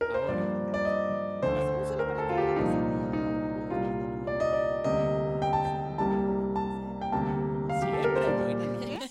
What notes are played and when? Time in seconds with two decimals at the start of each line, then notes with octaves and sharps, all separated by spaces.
0.01 A#4
0.14 C5
0.28 G2 F3 A#3 D5
0.74 D5
0.85 D#5
1.42 D2 D3 A3 C5
1.99 A#4
2.18 A4
2.29 F4
2.38 G4
2.56 C2 A#2 F3 A#3 D#4
3.13 D#4
3.70 C2 A#2 G3 A#3 F4
4.27 D5
4.40 D#5
4.53 D5
4.84 D2 C3 G3 A#3 D#5
5.42 G5
5.53 A5
5.65 G5
5.98 C2 C3 G3 A#3 A5
6.56 A5
7.01 G5
7.12 D2 C3 G3 A#3 A5
7.70 F5
7.82 G4
7.93 A4
8.04 A#4
8.15 C5
8.26 A#2 G3 A#3 D5